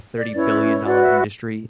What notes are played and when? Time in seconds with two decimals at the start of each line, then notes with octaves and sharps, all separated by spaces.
0.18 D5
0.34 C#4 E4 B4 C#5
0.60 C#5
0.85 F#4 B4 D5
1.02 E5